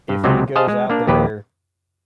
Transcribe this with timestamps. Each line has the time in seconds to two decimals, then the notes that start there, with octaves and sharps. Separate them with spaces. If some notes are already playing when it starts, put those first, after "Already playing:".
0.09 G2
0.24 C#2 C3 F#3 G#3 C4
0.56 G#4 C5 D#5 F5 A5
0.68 G#3
0.90 A#3 D4
1.07 A#1 D#2 G4 B4